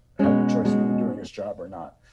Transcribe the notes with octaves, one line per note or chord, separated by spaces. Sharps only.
B2 G#3 C#4
B2 G#3